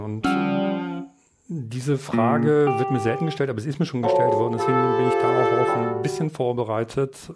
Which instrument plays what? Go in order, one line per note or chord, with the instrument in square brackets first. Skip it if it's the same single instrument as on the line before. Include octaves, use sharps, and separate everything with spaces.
[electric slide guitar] F3 [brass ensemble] G3 [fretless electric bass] C#4 [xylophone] F#5 E6 F6
[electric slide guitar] A#2
G4
[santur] F3 F#3 A4
G#4
[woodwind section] F4 G4 A4 [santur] B5
[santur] D5
G3 F#4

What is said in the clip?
Und diese Frage wird mir selten gestellt, aber es ist mir schon gestellt worden. Deswegen bin ich darauf auch ein bisschen vorbereitet.